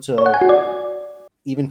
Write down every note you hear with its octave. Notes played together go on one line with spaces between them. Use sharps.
C#5
F#5
G#5
F#4
D5